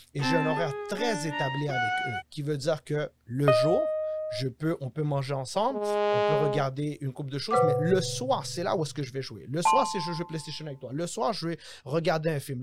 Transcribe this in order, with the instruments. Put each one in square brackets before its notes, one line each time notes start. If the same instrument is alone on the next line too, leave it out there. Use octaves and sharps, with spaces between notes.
[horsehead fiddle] C4 A5
G#4
D4
A#5
F#5
[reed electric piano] D#5
[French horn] G#3
[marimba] A#2 C#3 B4 C5 F#5 D6
[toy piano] A5 C6